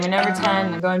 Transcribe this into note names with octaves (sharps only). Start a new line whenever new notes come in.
F#3 F#5
A2
E5
A2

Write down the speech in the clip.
my number ten, going